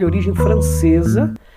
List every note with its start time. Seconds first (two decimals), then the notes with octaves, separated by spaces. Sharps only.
0.06 F2
0.38 D#2 B4
1.06 A2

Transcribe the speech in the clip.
de origem francesa,